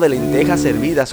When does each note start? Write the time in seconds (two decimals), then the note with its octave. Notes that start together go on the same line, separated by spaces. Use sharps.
0.06 D2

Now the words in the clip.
de lentejas servidas